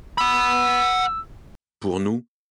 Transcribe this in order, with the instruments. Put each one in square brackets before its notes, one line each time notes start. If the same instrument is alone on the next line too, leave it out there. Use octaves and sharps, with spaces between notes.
[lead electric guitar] F#5 B5 [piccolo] E6